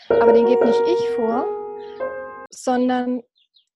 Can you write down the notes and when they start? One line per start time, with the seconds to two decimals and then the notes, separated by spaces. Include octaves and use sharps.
0.10 A#4
0.27 A#4
0.44 F#4
0.61 A#4
1.31 G#4
2.00 C5